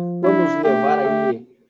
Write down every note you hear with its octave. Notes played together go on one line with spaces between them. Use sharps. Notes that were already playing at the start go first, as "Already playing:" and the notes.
Already playing: F3
D4 E4
A3 G4
A3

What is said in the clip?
vamos levar aí